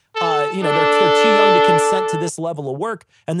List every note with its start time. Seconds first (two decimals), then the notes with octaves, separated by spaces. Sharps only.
0.15 A4
0.63 D4 A4